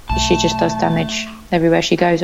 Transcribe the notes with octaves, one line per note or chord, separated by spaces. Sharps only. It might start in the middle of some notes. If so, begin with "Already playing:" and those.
B1 E2 A3 A5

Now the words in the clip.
she just does damage everywhere she goes.